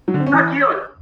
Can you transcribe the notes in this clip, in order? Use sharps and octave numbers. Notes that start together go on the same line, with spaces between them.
F#3
D3
C4
C#4
E3